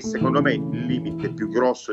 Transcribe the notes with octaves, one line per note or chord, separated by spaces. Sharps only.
A3
E3
C#3
A3
E3
E3
E4
E3
E4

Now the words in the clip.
secondo me il limite più grosso